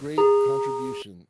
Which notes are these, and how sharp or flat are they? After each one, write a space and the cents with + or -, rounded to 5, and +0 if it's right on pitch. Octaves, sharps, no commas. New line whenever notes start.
G#4 -25 A#5 +0